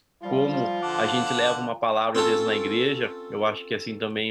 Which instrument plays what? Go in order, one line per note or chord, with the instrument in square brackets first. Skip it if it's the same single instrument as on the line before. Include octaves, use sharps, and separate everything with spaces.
[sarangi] F3 [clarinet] G3 [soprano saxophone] F4
[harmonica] D3 F#5 A5 [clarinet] D6
[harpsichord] C4 C#4 F4 A4